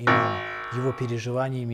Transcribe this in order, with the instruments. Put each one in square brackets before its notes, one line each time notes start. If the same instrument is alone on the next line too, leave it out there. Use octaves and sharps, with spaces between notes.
[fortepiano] G#1